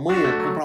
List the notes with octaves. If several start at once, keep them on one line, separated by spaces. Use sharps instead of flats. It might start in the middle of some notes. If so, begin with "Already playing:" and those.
D4 F#4
A3
F#3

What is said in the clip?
mãe? É comprar